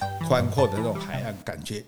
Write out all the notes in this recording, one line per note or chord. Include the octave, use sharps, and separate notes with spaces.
G2 G5
E3
G2
G2 A5
E3
G3
C3